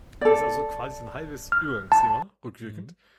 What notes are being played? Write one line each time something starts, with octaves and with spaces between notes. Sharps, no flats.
A4 D5
F6
A5